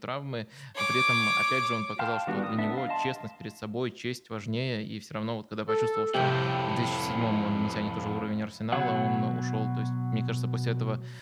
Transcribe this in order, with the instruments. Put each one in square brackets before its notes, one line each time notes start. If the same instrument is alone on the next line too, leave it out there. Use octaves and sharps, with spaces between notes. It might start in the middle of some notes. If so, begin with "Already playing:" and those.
[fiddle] C#5 D6
[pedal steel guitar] F5 G5 A5 C6 F6
D#3 G3 B3 D4 F#4
D#6
B3 D4 E5
F5
D#5 F5 A5 C6
[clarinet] A4
[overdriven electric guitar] F2 A2 [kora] C3 G4
[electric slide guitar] B2 F#3 F#5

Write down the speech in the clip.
травмы. При этом, опять же, он показал, что для него честность перед собой, честь важнее, сильнее, и все равно вот когда почувствовал, что в 2007 он не тянет уже уровень Арсенала, он ушел. То есть, мне кажется, после этого